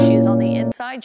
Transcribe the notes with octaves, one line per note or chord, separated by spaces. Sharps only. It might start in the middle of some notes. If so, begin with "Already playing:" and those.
Already playing: A#2 A#3 C#4 E4